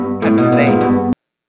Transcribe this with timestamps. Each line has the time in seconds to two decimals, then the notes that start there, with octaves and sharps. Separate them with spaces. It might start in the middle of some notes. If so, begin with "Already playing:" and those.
Already playing: G2 B3
0.22 A2
0.37 B2 B3
0.52 A#2
0.67 G#2
0.81 G2